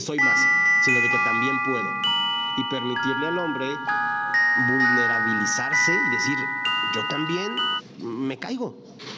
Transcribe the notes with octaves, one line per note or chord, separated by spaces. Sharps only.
G#5 D6 F6 B6
B6
B6
D#7
G#5 D6 F6
A#5 F6 F#7
A#5 F6 G#6
G#5 D#6 F#6 G#6
A#6
G#5 D#6 F#6 A#6
B5 D#6 F#6 B6
B5 D#6 F#6 F7
A#5 D#6 F#6 F#7